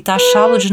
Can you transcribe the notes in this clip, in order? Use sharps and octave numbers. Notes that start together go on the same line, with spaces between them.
B4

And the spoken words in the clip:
taxá-lo de